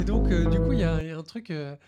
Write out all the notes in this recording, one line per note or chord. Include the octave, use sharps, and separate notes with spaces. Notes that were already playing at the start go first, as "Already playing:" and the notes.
Already playing: G#1
G#1
E3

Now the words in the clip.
Et donc, euh, du coup, il y, y a un truc.